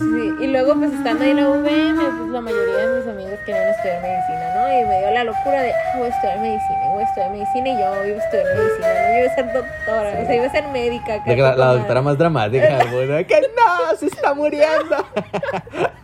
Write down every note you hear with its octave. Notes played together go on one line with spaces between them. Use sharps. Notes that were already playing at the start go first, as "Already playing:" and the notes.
Already playing: D#4
D#4
D4
C#4
D#4
D4
E4
D#4
E4
A#4
C5
D#5
E5
F5
G5
F#5
G5
F#5
F5
E5
F#5
G5
G5
G5
F#5
D#5
E5
D5
C#5
A4
E5
F5
F5
E5
D#5
F5
F#5
A5
G#5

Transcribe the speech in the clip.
Sí, y luego pues estando ahí en la UVM, pues la mayoría de mis amigos querían estudiar medicina, ¿no? Y me dio la locura de, ah, voy a estudiar medicina, y voy a estudiar medicina, y yo iba a estudiar medicina, ¿no? Yo iba a ser doctora, Sí. o sea, iba a ser médica. que la, doctora más dramática mundo. Que no, se está muriendo.